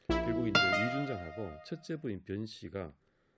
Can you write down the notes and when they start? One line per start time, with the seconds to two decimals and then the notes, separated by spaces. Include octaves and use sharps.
0.09 A#1 E4
0.55 F5
0.72 D#5